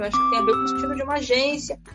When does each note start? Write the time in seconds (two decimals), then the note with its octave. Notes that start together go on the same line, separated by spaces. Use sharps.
0.13 C4 D6
0.39 G4
0.53 E6
0.66 C4